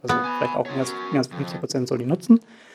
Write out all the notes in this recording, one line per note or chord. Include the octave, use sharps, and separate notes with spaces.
A#3 B3
G#5 B5
F4 C#5
F#4 A#4
F2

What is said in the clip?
Also vielleicht auch mehr als, mehr als 50 Prozent soll die nutzen.